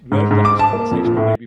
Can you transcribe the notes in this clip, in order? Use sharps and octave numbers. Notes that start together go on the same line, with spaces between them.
G#2
G#2
D6
A5
A#3
F2
A#2
A2